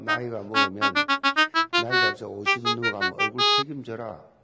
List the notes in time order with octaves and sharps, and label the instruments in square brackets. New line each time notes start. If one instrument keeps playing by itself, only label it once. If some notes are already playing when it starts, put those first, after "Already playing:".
[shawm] D#4
C#4
C#4
D4
C#4
C#4
D#4
E4
F4
F#4
G4
G#4
A#4
F#4
G4
G#4